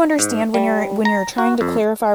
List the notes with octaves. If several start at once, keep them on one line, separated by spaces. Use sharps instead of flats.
G#2
G3
A#5
F#4
F2